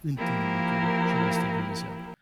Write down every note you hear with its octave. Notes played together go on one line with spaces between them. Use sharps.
F3 A#3 E4 G4 A#4